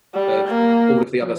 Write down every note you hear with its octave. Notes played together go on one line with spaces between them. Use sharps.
G3
A#3